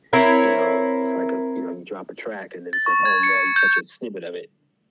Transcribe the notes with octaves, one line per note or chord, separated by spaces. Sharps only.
C4 E4 A#4 C#5
A6
C#6
G#6
C#7
G6